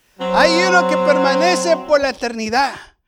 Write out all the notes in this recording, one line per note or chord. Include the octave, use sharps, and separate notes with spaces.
F#3 C4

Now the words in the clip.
Hay uno que permanece por la eternidad.